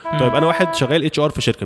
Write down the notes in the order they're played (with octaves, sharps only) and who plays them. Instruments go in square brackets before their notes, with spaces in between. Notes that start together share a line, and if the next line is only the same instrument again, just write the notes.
[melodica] E4